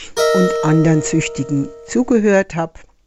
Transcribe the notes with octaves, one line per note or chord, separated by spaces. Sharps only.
A#4 D#5 E5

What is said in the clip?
und anderen Süchtigen zugehört habe